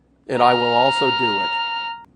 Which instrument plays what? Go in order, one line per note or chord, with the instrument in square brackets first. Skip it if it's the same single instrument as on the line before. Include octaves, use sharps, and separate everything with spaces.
[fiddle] A#5 F6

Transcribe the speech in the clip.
and I will also do it.